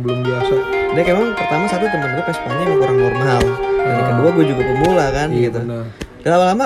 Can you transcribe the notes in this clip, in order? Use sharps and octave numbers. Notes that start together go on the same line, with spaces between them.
D#5
A#4
G4
A#4
F4
F4
D#5
A#4
F4
A#4
D#4
G#5
F5
A#4
D#4
C#5
G4
G4
G#5
C#5
G4
A#4
G4
F5
C#5
A#4
G4
D#5
G#4
G#4
G5